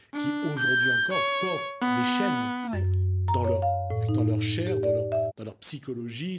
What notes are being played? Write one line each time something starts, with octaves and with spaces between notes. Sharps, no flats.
D4
G6
C#5
B3
F#2
A#5
C#5
F5
A2
D#4
G4
D5
E5